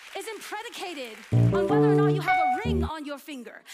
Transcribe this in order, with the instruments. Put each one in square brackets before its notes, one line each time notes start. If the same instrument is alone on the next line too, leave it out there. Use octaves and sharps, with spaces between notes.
[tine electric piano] A#1
G3
D3
F#5
D#2